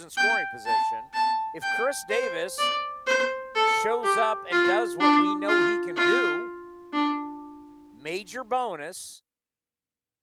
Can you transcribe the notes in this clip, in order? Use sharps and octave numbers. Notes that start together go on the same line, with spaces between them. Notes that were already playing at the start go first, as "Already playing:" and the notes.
G5
A5
A5
G5
C5
D5
C5
A4
G4
F4
D4
F4
F4
D4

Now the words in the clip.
in scoring position. If Khris Davis shows up and does what we know he can do, major bonus.